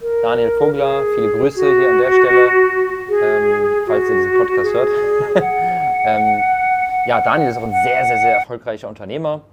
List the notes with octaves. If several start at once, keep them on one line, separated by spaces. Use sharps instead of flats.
A#4
G#4
F#4
G#4
F#4
G#4
F#5
F#5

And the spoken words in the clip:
Daniel Vogler, viele Grüße hier an der Stelle, ähm, falls ihr diesen Podcast hört. ähm, ja, Daniel ist auch ein sehr, sehr, sehr erfolgreicher Unternehmer.